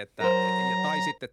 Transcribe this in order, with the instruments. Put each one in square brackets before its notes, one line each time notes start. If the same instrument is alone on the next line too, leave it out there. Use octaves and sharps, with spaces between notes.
[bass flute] F#3 [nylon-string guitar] A#4 C5 [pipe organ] A#5